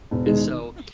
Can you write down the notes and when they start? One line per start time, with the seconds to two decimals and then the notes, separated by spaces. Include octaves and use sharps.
0.11 E1
0.26 D#3 G#3